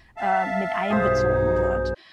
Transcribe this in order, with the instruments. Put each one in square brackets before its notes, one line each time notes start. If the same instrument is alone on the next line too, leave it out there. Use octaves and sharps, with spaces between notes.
[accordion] E5 F5 A5
[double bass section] B1 G2 [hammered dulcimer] G#4 C5
[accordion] D#4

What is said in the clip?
äh, mit einbezogen wird.